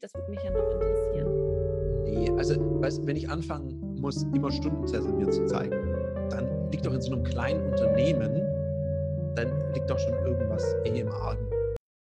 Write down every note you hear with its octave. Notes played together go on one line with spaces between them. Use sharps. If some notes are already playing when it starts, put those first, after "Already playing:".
F2 C#5
C#5
G1
A4
G#4
G1 A4
D3
G4
F2
G1
G1 F4
F4
F#4
D3
E4
D#4
D3 E4
D#2
D#2
G3
D3 D#4
C#4
D#2 D4
E4
D#2 F#4
G#4
G4
G3
A4
C3 B4
C5
E2
C#5
G3 D5
D#3
C3
E2
C#5
G3 C5
C#5
D#3 D5
C#5
D3
F2
F2
F3
C5
D3 C#5
C5
F2
C#5
C5
F2 C#5
C5
F3
B4
A#4
G#2 A4
B4
A1
B4
A#4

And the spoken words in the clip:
Das würde mich ja noch interessieren. Nee, also, weißt, wenn ich anfangen muss, immer Stundenzettel mir zu zeigen, dann liegt doch in so einem kleinen Unternehmen, dann liegt doch schon irgendwas eh im Argen.